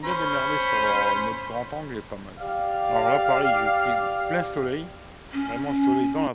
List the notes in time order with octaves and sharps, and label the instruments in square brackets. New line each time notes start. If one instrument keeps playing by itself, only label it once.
[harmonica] C#4 C5 B5
[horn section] G4 D5 F5
[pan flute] C#4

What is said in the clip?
bien démerdés sur leur mode grand angle et pas mal quoi. Alors là, pareil, j'ai pris en plein soleil. Vraiment le soleil dans la